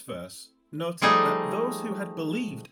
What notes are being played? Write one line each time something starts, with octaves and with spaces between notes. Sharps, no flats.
F3 G3 A3 D#4 G#4